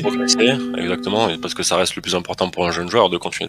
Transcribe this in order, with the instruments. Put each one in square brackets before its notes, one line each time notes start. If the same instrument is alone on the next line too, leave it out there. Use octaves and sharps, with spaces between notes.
[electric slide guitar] B3 G4